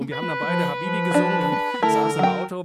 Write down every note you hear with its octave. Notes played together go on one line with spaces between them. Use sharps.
B4
F3
F3
D4 G#4
D3 A3 E4 A#4
F#3 G5